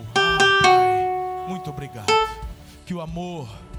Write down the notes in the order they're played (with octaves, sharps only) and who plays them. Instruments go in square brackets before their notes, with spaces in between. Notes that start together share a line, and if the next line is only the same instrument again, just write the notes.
[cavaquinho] G4
G4
F#4
A4